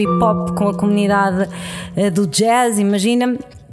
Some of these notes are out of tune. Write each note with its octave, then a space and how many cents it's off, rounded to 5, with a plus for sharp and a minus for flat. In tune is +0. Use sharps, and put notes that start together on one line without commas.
F3 +10 B4 +0 D6 +0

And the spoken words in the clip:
hip hop com a comunidade uh, do jazz, imagina.